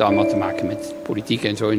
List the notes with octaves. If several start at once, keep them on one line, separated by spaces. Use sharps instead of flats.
D4 E4 C#5 E5 D7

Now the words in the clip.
allemaal te maken met politiek en zo in